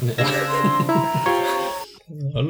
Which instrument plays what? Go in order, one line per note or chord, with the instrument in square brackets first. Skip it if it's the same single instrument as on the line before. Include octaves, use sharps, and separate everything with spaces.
[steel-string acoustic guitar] C#3 C4 D4 [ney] G4 [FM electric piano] E6 G#6 A#6
[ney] C6
[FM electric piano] E4 [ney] A#5
[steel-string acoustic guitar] C4 F4 G4 [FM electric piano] C#5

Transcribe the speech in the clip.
Ja. Øl